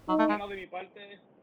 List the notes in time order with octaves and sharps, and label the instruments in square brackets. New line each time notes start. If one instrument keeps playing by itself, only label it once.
[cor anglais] F#3 [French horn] D#4
[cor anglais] A3
G#3